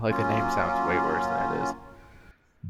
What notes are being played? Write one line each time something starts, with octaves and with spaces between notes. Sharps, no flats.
F#3 A#3 C#4 F4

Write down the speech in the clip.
Like the name sounds way worse than it is.